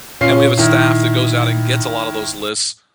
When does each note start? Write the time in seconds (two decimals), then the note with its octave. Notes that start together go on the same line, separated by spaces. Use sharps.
0.21 A#2 C#4 F4 C7
0.58 D#3 E4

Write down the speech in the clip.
And we have a staff that goes out and gets a lot of those lists